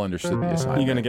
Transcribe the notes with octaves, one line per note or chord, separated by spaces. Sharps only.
F3
A#2
F3
E3
C3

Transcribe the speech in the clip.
understood the assignment. You're going to